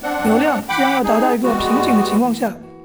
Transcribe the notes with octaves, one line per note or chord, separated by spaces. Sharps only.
C4 D4 F#5
F#5 G5 B5 D6
D#4 G#4
G3 G#3 B3 F#4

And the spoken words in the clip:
流量即将要达到一个瓶颈的情况下，